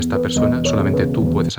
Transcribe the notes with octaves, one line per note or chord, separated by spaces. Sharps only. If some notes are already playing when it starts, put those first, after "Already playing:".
Already playing: E2
B4
E1 D#5
C#5
C#3
B4
E1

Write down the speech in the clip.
esta persona, solamente tú puedes